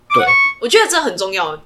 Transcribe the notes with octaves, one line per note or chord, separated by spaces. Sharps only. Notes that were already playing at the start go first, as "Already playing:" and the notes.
D6
F#5
C#6